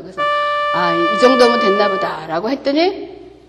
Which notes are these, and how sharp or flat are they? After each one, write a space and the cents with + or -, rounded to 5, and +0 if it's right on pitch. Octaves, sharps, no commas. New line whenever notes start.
D5 +0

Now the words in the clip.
그래서 아, 이 정도면 됐나 보다라고 했더니